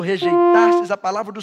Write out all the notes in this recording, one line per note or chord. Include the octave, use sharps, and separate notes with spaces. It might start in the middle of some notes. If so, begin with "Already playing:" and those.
F4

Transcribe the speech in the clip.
rejeitastes a palavra do